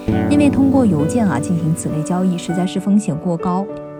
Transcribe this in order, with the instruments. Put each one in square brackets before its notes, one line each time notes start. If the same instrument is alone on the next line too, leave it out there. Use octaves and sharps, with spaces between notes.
[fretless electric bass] F#2 A2